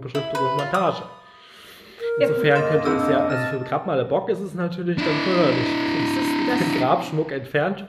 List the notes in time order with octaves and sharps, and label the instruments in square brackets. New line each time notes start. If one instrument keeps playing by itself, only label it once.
[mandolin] E4
B4
F4
D#6
[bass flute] A#4
[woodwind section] F#2 A#3 D#5 [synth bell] C6 A6 E7
[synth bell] C4 G#4 E6 [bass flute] D4
[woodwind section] D#5 A5 [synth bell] F6
[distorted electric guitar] D4 E4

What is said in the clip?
Beschriftung und Montage. Insofern könnte es ja, also für Grabmale Bock ist es natürlich dann förderlich, wenn, ist wenn Grabschmuck entfernt